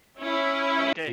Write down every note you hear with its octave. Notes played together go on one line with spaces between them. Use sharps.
C#4 E4